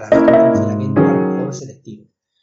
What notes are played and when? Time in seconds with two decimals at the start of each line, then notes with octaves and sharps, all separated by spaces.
0.12 A#3 C#4 E4 A#4 D#5
0.28 D#5
0.34 E5
0.54 G#2
0.96 D#3 F#3 C#4 G#4